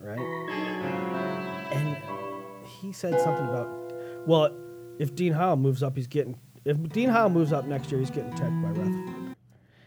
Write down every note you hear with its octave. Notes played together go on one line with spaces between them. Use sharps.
E3 F#4 B4 A#5 B5 C#6 A#6
F#3 D4 D#4 G#4 A4 G#6
G#2 C#3 C4 F4 C5 F5
E4 C#5 E5 G6
G2 D5 B5 C#6
F4 B4 E5 G#5
D2
C#3
B3
D#2
B3
E3
F#3
C4